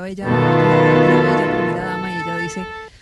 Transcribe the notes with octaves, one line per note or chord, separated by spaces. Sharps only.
B2 D#3 A3 B3 F4 A4
A4